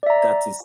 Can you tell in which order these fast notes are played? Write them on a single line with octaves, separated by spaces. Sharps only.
D5 E5 A#5